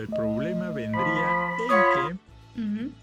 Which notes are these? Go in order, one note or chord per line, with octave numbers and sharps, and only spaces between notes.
A3 D#5
F3 B5
F4 C#5 F#5 D#6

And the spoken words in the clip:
el problema vendría en que